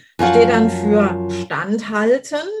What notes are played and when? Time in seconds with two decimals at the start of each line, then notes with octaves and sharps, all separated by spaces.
0.19 F#2 F3 F4 F#5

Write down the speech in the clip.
steht dann für Standhalten,